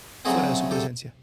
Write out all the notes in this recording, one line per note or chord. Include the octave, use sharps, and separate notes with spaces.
D2 C#3 F#3 A3 C4 F#4 G#4
G4 A4